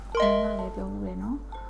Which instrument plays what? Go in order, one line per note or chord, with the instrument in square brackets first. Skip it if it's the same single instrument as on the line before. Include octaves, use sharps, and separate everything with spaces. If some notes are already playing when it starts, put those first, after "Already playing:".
[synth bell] A#4
C6
D#5
E5